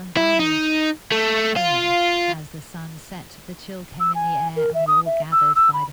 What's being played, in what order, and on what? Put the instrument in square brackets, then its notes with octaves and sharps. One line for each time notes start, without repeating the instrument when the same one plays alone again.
[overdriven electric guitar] E4
D#4
A3
F4
[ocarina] E6
G#5
A#4
E5
D#6
E5
E6
E6
B5